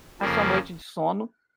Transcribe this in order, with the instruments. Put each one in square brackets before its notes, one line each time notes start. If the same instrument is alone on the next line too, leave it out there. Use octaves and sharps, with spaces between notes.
[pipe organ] F2 C#3 F3 A#3